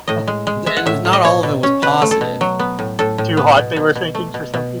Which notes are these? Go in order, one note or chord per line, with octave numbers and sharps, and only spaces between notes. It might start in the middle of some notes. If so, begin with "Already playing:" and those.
A2 D#5
G#3
G#3
G#3 E5
F#5
A2 E5
A2
D#5
B2 C#5
B2
C#4
B2 B4
A3
A4
B2
F#3
B3
A2
A2 A4
A2
B3
B2
B2
B2
A3
B2
B2